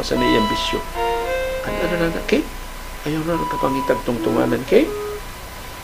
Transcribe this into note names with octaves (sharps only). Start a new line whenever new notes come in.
E5 B5
F4 A#4
C5
G#3
B5
E4
C#5
G#4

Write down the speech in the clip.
sa iyang bisyo. Ano na na, Kate? Ayaw na nagkapangitag tungtunganan, Kate?